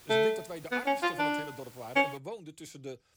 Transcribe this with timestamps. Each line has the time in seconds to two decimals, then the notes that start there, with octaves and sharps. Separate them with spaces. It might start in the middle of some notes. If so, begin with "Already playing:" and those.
0.10 A3
0.72 B3
0.87 C#4
1.03 F4
1.19 D4
1.96 C#4